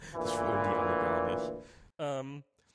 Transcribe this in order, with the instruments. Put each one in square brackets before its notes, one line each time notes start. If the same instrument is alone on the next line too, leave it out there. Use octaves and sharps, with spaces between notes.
[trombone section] D2 A#2 E3